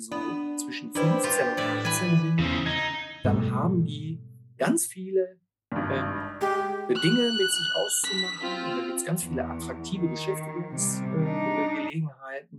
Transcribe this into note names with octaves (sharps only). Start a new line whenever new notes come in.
B3 D4
G3 D4 E4 B4 C5
F4 G4
A2 D5 E5
E3 B4 G#5
E2 C#3 C4
D#4 G#6
G#2 B2 G3 A3
G#1 G2
G#3 G4
F#6
B6
C4 F4
E2
D#3
C3 G3
D4 D#4